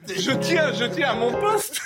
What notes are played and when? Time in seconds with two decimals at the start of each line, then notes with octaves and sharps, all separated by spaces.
0.30 C#3 F3 G#3 C#4
1.13 G4 A#4
1.34 G#4 C5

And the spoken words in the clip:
je tiens, je tiens à mon poste.